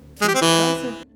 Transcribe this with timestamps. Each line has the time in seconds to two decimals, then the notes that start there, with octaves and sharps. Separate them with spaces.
0.21 G#3
0.28 G4
0.35 C4
0.41 E3